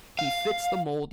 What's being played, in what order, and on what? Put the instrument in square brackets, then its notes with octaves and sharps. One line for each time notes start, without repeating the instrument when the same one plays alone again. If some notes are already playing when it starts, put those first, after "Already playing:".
[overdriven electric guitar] F5